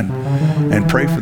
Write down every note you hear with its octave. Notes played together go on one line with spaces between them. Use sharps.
C3
C#3
D#3
D3
E3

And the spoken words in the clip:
and, and pray for